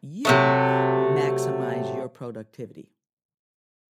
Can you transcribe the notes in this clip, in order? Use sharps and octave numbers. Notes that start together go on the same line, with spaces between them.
C3 F#3 A3